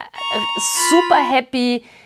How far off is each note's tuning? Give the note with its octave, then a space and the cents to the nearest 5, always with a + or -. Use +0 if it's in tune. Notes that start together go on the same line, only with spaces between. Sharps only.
A#5 +0 C#6 -5
F4 +0 B5 +0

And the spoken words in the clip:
äh, super happy